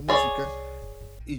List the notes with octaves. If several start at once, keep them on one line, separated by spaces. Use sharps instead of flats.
G#4 C#5 D5